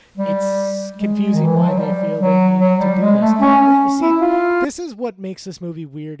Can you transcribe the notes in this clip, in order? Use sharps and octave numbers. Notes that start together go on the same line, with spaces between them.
G3
G#3
D#3
E3
F3
F#3
G3
F#3
F#3
G3
G#3
A3
C#4
C#4
E4
F4